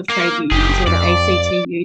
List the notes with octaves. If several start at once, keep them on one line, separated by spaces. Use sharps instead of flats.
A#3
F#1 G4 G#4
F2 D5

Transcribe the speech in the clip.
of Trade Unions or the ACTU